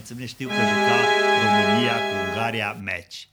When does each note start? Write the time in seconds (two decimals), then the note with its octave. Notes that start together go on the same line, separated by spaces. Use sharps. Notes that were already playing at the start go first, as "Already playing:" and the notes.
0.48 G#3 G4 E5 G#5